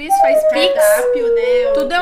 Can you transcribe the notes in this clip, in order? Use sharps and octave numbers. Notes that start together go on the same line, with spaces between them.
G5
E5
D#5
D#5
C#5
D#5
B4
A#4
B4
C#5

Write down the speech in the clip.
isso, faz O Pix. cardápio, né? o- Tudo é